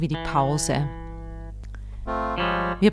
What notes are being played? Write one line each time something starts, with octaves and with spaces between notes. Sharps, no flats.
E3
A3 C4 F4
F3 G3 G#3 C#5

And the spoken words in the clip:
wie die Pause. Wir